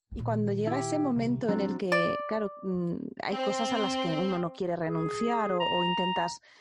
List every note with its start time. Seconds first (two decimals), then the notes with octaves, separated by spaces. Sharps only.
0.19 A#2 D#3
0.67 E4 G4
1.16 C2
1.49 F#3 C4 D4
1.92 D5
3.32 C4
4.86 G#4
5.60 A#5